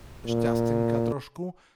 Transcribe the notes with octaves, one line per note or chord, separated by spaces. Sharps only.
A#2